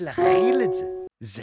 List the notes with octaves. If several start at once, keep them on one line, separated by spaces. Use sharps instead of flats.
F4 F#4 C#5